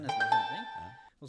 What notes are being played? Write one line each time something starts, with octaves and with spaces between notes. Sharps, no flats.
G5
G6
A5